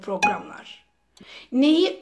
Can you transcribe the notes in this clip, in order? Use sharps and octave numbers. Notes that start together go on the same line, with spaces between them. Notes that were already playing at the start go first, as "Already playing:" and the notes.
G#5